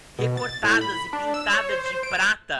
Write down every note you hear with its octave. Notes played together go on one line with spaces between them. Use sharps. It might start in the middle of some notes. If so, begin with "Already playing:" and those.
B2
A6
A2
B5
D4
E6
C#5
C5
C5
D7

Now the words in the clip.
recortadas e pintada de prata.